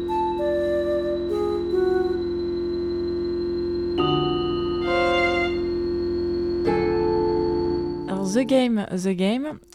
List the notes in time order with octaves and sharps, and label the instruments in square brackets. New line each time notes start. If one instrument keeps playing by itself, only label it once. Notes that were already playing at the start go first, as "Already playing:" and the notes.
[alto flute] A5
D5
G#4
F#4
[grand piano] D3 F#4 [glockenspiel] D#6 F7 F#7
[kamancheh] C5 C#5 [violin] F5
[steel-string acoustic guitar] D3 F#3 A4 G#5